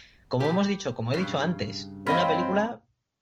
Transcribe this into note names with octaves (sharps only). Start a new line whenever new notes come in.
G4 B5
G2 C#3
C4 C#5 D#5 F5 B5 F6 B6